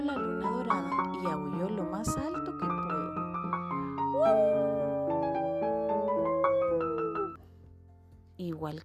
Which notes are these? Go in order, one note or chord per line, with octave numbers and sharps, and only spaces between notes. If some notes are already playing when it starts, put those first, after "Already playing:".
Already playing: C#4
F6
A3 E6
F#3 B5
C#4 C#6
C6
F#3 C#6
F#3 D6
F3
D#4
D#4 D#6
D3 E6
F3 D#6
D6
D#6
D#4 E6
F3 D#6
D6
F3
C#6
C#3 C6
C#3 A#5
A3 G5
C#3
C#3
E3 A5
G#5
E3 G5
A3 G#5
G#3 A5
B5
E3
C6
E3 C#6
D#6
E3
E6
E3 E6
E6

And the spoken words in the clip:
la luna dorada y aulló lo más alto que pudo. Igual